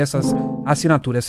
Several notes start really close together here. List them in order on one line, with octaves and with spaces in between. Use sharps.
E3 C#3 C4 A3 B3